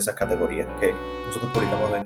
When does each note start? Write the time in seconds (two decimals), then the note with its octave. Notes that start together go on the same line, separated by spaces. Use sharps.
0.21 B1 F3 G3 A#3 A4 F#5
0.67 C#4 D4 F#4 B4
1.54 E1 G2 C3 G3 A#3 B3 D4 C5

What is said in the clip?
esas categorías que nosotros publicamos de vez en